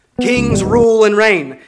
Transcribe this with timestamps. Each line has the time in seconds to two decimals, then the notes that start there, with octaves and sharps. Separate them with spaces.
0.19 B3
0.37 C#2
0.50 G#1 B2 G3
0.63 D1 G#2 B2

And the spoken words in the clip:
Kings rule and reign.